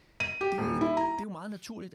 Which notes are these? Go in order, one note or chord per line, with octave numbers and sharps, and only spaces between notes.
D#7
G4
D#1
E4
A#5